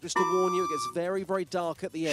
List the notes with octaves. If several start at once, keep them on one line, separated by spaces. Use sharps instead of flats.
E4 F#4 A#5 D6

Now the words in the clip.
Just to warn you, it gets very, very dark at the end.